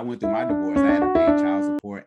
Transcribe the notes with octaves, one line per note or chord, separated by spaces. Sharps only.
E4
D4
C#4
D4
F#4
E4
D4